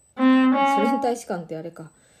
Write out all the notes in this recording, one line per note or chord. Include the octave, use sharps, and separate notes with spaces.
C4
C#4